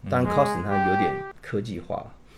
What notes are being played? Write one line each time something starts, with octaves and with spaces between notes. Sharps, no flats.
G#3
G4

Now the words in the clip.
当然 Coston 它有点科技化，